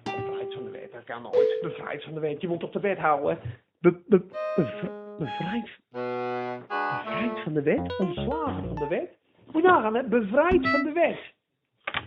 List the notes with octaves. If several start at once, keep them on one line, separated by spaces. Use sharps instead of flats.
G4
A4 B4
C5 D#5
G#3
G#5
B2
G#3 D4 F#4 G#4 B4
A#2 A3
F2
B4
F4
C#2
A#4
F#2
A#1
A5
C4
E5